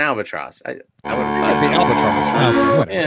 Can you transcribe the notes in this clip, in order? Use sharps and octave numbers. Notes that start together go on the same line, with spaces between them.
D2
A#2
C#4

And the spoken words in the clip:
albatross? I, I would have think thought it'd be albatross, right? okay whatever